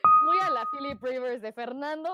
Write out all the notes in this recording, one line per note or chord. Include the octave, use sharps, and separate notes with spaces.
D#6